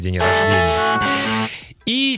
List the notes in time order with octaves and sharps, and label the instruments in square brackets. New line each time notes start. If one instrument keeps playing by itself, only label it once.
[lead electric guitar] G3 G#5 [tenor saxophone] A3 [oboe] A4
[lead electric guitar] A2 G#5
[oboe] F#4
[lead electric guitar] G#2 C#4
A2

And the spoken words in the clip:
день рождения. И